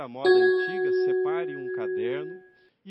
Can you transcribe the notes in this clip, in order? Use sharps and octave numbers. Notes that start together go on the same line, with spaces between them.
F#4 G#6